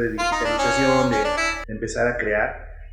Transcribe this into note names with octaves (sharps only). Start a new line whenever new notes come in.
F4
D#4
D4
C#4
C#4
D4
E4